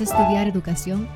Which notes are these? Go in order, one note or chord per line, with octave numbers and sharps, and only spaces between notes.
G4 E5 G#5 A5